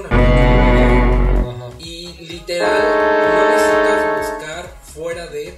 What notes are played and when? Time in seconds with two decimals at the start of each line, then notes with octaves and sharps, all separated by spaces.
0.13 F#1 B2
2.61 G#3 A3 D4 D#4 A4 C#5